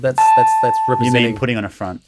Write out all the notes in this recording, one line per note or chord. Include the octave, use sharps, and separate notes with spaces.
A5